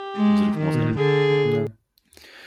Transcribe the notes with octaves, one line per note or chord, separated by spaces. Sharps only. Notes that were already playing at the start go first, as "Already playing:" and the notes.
Already playing: G4
G#3
D#3
D3 G#4